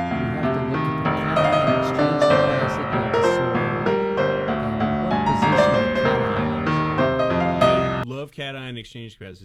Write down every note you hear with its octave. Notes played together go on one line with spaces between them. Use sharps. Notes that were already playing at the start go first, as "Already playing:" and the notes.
Already playing: F2 F5
D2
C3
D#3
F1
G1 D#5
F5
D#5
C3 D#5
D3 D5
D5
G1 C5
F1
F1
A#4
F3 C5
G#1
G3 A#4
G1 C5
D2
D2
G2 G#5
A#5
G#1 A#5
C5
D5
D#2 C5
C5
F1 A#4
D#2
D#3
C3 C5
D#5
F2
F5
C2 D#5